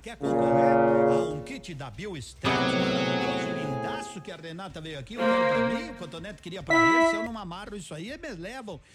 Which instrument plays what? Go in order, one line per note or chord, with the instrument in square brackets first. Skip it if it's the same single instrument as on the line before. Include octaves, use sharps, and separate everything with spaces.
[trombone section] A#2 C#3
[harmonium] A2 G#4 G#5 [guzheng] C3 B3 D#5 [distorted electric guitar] F#3
[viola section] A#3 [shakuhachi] C5
[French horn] E4 [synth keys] E5 B6